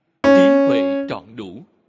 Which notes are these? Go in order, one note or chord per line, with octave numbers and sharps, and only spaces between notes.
C#4